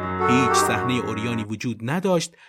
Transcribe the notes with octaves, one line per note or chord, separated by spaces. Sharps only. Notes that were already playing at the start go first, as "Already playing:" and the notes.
Already playing: F#2 F#3 D#4
F#4 A4
G4
D#4
F#4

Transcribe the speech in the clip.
هیچ صحنه اوریانی وجود نداشت